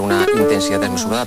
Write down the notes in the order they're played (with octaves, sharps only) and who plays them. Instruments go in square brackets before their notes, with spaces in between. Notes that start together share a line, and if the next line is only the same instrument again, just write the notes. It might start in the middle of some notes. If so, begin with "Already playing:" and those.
[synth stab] F4
F#4
G#4
[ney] D4 [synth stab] A4
[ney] B3
A3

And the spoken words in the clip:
una intensidad desmesurada.